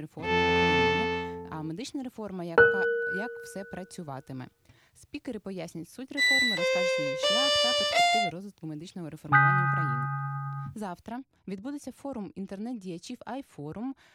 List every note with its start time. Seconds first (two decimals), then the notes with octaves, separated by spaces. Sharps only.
0.23 F2 A4
2.58 A#4 F#6
6.19 B6
6.59 C5
7.23 D5
7.94 F5
9.32 C#3 G#5 D#6 F#6 G6 B6